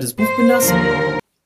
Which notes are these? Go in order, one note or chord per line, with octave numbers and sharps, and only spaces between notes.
C5
D#2 D3 F3 A#4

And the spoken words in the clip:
des Buchbinders.